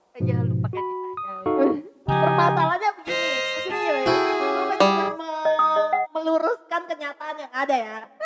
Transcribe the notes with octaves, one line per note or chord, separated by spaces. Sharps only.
G#2 B2 F3
F#4 B5
D#6
D#4 F#4 A4 F5 C#6
C#3 F3 D#4 G4 G#5
C5 D#5 F6
G#4 G#5 A5
E4 F#4 A4 G5
C#4 G4
G3 G#4
D#5
D#6
D#5
F#5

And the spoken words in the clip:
Ya lu pakai ditanya. Oh, iya. Permasalahannya begini, begini Yoy. Gue cuma me- meluruskan kenyataan yang ada ya.